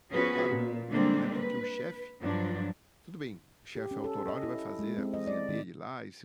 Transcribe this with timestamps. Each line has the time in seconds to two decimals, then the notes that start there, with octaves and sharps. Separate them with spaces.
0.11 F3 B3 C#4 F#4 G#4 B4
0.50 A#2
0.89 D3 G3 G#3 A#3 C4 D4
1.35 B4
2.20 G2 F3 F#3 D4
3.75 G4
3.91 C#4
4.04 A4
4.28 D#5
4.43 E4
4.79 G#3
4.98 C4
5.14 D#5
5.27 D5
5.49 D#3